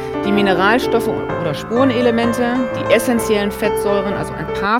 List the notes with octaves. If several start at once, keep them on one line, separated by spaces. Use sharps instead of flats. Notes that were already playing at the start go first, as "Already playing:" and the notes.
Already playing: D2 C3 G4 A4
D4
F4
D2 G4
C3 A4
A1 C5
A2 D5
D5
A1 C5
C5
A2
C5
C2 A4
C3 A4
D5
C2 D5
A4